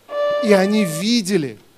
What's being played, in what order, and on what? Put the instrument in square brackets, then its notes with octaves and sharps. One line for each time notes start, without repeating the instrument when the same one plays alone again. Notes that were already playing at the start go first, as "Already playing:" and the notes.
[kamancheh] D5
D5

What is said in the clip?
И они видели,